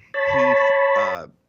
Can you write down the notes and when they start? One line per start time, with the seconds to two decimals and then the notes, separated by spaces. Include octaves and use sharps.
0.14 C#5 A5 B5